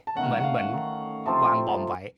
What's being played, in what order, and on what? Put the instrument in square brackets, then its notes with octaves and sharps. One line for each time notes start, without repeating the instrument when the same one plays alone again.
[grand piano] A5
[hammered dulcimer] D#3 A3 C#4 [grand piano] F#5
[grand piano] F#5
F5
F#5
[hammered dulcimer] D#3 A3 C#4
[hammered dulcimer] C3 F3 C4 F4 [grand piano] A5